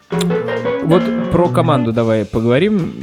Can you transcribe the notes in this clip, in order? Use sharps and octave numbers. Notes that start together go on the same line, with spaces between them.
F3 F#4 G#4
A4 B4
A#2
A#4 C5
C#4 B4 C#5
A#3 C5 D5
F#3
B2
D4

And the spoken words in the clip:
вот про команду давай поговорим.